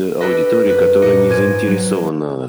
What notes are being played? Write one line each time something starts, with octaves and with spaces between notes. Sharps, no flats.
D4 G4 A4 B4 D#5
F#2 B4
A#2 D#4 D#5 D6 C#7
G#2 C#4 G#6 D7 D#7
F#3